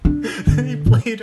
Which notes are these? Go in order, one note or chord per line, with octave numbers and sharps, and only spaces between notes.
D4
D3
A#2